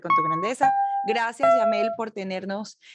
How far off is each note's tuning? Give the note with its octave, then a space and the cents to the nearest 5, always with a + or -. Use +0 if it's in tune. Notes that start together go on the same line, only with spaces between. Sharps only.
C#6 -15
G5 +25
E5 +40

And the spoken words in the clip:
con tu grandeza. Gracias, Yamel, por tenernos,